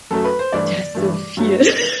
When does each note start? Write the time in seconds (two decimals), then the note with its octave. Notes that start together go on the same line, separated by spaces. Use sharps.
0.11 F#2 F#3 A3 A4
0.24 B4
0.39 C5
0.52 G2 E3 A3 D5
0.95 G2 E3 A3
1.37 G2 F#3 A3